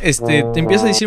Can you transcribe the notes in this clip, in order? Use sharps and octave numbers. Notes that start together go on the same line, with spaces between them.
A#2
A2